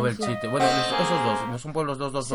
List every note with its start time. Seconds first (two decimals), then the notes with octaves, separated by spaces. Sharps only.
0.22 D#5 F5
0.60 A3 C4 C#4 F#5
0.92 A#3 G#4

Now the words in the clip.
Belchite. Bueno, les- esos dos, no son pueblos los dos Sí.